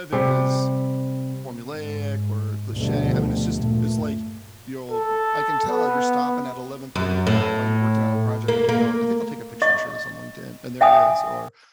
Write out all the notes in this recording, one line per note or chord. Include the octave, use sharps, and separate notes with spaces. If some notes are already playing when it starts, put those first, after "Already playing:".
C3 G3
G#2
D2 B2 D3 F3 G3 A3
G2 A#2 A3
A4
B3
F#2
A2
A#3
A#3
D#5 C#6
E5 G5 G#5 D#6